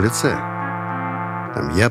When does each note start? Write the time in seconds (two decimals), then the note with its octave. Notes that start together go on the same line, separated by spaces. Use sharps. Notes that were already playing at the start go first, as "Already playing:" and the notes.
Already playing: A2 E3
0.31 A2 F3 D4
0.60 C#4
0.89 C4
1.47 B2